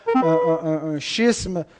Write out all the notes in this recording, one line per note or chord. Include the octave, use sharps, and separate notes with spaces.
A#4
C4
B4